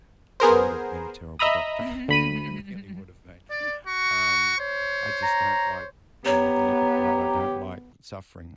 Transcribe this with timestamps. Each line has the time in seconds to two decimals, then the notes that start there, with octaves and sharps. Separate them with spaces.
0.40 B3 G#4 A#4 C5
1.39 D#5 E5 A#5 B5 D#6
2.08 D2 B5 D#7
3.50 D5
3.86 F#4 C#6
4.58 C5 C#5
5.23 A#5
6.25 B3 G4 C#5 A#5